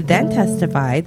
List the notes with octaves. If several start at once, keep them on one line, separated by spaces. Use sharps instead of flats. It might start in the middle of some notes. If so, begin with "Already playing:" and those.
C#3 F#3 A3